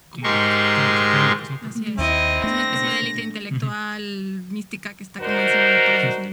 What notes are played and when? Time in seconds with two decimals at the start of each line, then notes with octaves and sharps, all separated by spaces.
0.24 G#2 G#3 G4 A#4 C6 C#6
1.98 D#2 C4 E4 D#5
2.44 A3 D4 A#6
5.21 D4 D#4 F#4 A#4 C5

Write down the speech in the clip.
como los, todos los académicos, ¿no? Por- Así es. Es una especie la de élite intelectual mística que está como encima de todos en el